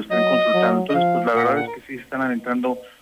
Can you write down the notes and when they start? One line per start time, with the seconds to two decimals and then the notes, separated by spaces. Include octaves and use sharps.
0.11 F#3 D#5
0.53 F#3
0.89 D#5
0.94 F3 F5
1.35 A#2 F#5
1.46 F5
1.56 F#5
1.67 A#4